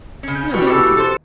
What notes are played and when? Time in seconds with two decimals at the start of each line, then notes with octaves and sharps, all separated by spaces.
0.23 C#3 C#4
0.35 G6
0.54 B2 G3 E4 F#4 G4 B4
0.67 B2 E3 G4 A4
0.98 A4 C5 A6